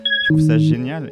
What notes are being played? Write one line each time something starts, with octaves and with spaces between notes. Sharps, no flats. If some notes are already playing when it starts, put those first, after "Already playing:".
G#6
D#3